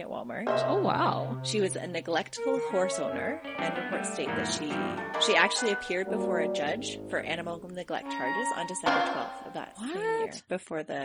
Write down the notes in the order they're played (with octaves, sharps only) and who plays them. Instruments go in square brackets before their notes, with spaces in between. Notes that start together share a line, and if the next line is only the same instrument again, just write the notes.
[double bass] C3 [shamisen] C5 D#5 E5
[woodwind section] A#4
D#3
C#4
C#5
E5
F#2
[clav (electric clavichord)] C#4 D5
E3 G3 C4 D4
B3
G3 A3
E2 G#2 E3 F3 A#3 B3
G2 B2 E3 F3 G3
[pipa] A3
G#3 A#3 D4 E4
B5
B3 G#4
[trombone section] F#2 G3 A#3
G#1
[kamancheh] C#4 A#5
[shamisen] C4 C#4 F4